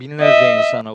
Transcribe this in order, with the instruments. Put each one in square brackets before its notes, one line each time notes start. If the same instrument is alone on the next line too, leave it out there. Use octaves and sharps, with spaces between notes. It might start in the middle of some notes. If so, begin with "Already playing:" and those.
[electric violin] D#5 E5